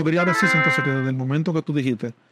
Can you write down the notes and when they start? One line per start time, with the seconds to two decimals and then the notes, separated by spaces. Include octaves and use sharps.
0.18 F4
0.26 E4
0.34 A4
0.42 C4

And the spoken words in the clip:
Podría decirse entonces que desde el momento que tú dijiste,